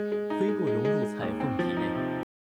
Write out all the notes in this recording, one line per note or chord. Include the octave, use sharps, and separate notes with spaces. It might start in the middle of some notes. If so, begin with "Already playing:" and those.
Already playing: G#3
G#3
D#4
G#3
G#3
G#3
G#3
D#2
C4
F3
D#4
C3